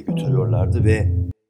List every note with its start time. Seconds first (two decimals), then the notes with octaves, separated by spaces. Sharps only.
0.08 E3
0.25 C3
0.40 A2
0.57 F2
0.80 G#2
0.89 F2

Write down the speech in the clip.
götürüyorlardı ve